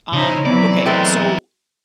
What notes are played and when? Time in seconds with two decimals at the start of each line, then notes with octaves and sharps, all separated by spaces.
0.13 C#3 D#4 E4 C5
0.46 C3 E3 F#3 B3 D5
0.86 G#3 A3 C4 F#4 E5